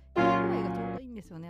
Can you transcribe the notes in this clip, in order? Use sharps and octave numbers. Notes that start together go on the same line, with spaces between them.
A#2 F#3 C#4 F4